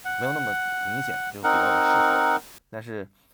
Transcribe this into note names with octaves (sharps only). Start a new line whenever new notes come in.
F#5
C4 D#4 A#4 F#5